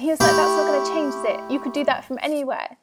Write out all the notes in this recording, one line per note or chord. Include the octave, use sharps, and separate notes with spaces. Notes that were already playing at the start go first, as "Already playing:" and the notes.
A3 E4 G4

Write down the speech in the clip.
he was like, that's not going to change, is it? You could do that from anywhere.